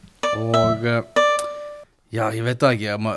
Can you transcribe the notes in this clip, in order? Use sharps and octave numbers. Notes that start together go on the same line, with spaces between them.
D5
E5
D5